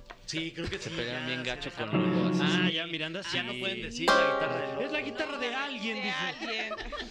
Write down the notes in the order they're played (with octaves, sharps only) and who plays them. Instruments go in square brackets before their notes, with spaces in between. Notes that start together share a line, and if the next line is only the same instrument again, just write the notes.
[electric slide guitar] C#3 F3 F#3 D#4
[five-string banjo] G#3 C#4 G4 C5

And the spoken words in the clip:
Sí, creo que Se sí, pelean ya bien gacho con Lolo, de- así. Ah, ya Miranda Ya sí. no pueden decir la guitarra de Lolo. Es la guitarra de alguien, de dice. alguien.